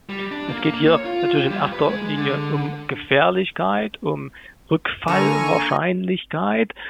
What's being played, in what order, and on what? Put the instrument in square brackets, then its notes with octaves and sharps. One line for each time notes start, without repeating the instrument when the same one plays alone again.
[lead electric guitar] G3
D4
A#3
C#5
F4
G4
G2
B4
G#3
D3
[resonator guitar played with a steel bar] D3 A#3 [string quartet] G#5 A#5 C#6